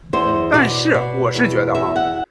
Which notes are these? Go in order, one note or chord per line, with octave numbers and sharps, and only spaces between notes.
E2 C5
B2 D5
B2
E2
E2 E5
F#5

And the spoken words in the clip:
嗯。但是我是觉得哈。